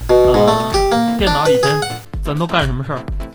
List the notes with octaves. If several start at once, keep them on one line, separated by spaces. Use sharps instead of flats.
B2
G#2
A3
G4
A#3
D4
B4
G#4
F#5